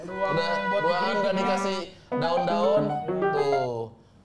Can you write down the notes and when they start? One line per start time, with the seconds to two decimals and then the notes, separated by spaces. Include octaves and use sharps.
0.11 B4
1.31 G3
2.12 B3
2.24 G#5
2.37 G5
2.50 G#3
2.63 A4
2.76 D3
2.89 F#5
3.08 F#3
3.22 G4
3.37 G#4
3.52 F5